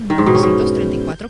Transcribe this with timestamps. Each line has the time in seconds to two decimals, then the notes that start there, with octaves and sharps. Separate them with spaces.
0.10 D#3
0.18 G#2
0.26 B2
0.35 C#4
0.43 B2